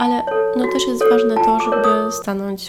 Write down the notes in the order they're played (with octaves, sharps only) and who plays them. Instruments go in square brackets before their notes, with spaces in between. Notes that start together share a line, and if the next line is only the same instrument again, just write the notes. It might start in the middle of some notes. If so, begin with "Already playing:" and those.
Already playing: [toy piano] A5
A4 C#5
F#4
A4 C#5
F4 A5
D6
A#4 C#5
D#6